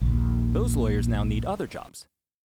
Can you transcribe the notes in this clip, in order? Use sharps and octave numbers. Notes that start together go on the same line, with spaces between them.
A#1 D#2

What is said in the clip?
Those lawyers now need other jobs.